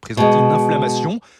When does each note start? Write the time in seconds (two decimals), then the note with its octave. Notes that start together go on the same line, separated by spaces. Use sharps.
0.17 B2 G#3